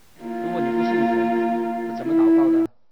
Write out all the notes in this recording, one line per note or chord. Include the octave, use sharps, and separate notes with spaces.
A#3 F4
E4